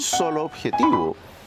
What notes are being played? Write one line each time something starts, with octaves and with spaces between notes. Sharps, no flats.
F#5
G#5
B5
B5